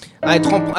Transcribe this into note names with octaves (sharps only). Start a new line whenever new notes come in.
G#2 E3 D#4
D4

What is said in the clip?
être,